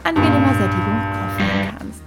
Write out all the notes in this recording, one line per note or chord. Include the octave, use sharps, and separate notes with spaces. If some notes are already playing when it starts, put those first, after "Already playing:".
G2 A#2
G2